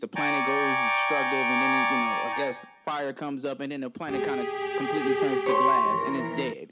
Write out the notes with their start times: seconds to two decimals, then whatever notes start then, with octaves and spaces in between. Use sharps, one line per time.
0.16 D5 G5 G#5 A#5 C#6 D6
4.08 G4 G#4
5.46 C#5 C6
5.90 E3 A#4